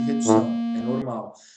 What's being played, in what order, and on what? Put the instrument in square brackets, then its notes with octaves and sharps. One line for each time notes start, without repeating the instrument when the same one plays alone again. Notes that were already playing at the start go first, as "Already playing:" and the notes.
Already playing: [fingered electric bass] A#3
[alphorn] A2